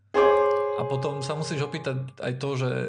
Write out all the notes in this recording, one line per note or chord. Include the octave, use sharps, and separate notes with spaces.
G#4 C5 C#5 D6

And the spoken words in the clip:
A potom sa musíš opýtať aj to, že,